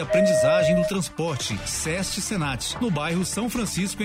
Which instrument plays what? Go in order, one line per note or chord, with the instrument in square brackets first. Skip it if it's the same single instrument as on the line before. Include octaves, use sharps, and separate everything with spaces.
[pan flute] D#5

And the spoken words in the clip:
Aprendizagem do Transporte, SEST Senat, no bairro São Francisco Francisco,